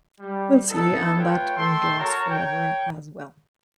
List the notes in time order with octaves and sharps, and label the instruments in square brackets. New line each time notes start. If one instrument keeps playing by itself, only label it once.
[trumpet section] G3
B3 D#4 E4 A4
A3 F4 B4 C#5 G5
A3 A4 G5 C6
F#4 A#4 C#5 A5 A#5
A#4 C#5 G5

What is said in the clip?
we'll see, and that won't last forever as well.